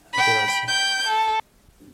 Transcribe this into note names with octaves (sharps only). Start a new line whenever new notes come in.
G5 B5
G5 G6
A4